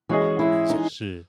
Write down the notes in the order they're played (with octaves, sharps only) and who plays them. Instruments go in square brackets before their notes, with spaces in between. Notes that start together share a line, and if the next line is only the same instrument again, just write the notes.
[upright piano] E3 G#3 C#4 G#4 D#5 [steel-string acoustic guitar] F#4
[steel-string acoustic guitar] E4
D#4